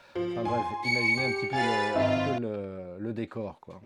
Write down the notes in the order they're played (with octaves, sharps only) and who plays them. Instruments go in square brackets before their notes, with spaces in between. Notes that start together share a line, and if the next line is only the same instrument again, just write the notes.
[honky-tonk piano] F3
G#5 C6
[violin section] C#7
[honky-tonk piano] G4
[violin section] B4 F5 A6 [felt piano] G#5
[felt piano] G#1 D#4 E5 [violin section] C4 F4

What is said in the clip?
Enfin bref, imaginez un petit peu le, décor.